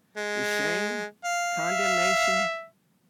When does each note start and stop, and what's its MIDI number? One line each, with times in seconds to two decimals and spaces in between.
0.17 1.04 56
1.25 2.44 77
1.61 2.68 76